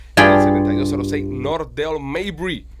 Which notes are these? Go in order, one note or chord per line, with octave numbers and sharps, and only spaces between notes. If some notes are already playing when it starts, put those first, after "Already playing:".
G2 F4 G#4 G5 B5